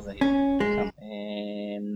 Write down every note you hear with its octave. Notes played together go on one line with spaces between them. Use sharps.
C#4
G#3